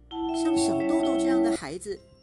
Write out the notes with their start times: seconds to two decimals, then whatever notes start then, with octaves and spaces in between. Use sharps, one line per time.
0.11 E4 F#5 A5
0.28 E5 G5
0.34 E4
0.46 C#5 E5
0.57 C#4
0.63 C#5 E5
0.80 G3 C#5 E5
1.03 E4
1.27 G3